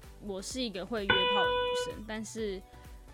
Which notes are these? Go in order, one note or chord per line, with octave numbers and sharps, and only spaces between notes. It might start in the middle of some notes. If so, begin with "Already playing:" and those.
B4